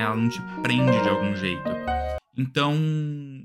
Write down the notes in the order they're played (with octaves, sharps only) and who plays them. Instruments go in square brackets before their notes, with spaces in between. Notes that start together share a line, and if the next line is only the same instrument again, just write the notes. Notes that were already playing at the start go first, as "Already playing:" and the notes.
Already playing: [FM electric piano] A#3 [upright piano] A#4
[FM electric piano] F#4
F#3
D#4
[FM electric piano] F#3 [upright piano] D5
[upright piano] C5
A#4
[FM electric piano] D#4 [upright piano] C5
[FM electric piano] F#3
D3
[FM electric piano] A#3 [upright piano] D#5
[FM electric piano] D2 [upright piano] F#5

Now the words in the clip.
Ela não te prende de algum jeito. Então,